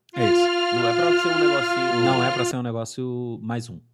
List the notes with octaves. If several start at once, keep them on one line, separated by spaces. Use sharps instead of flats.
F4 F6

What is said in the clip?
É isso. Não é para ser um negocinho. Não é para ser um negócio mais um.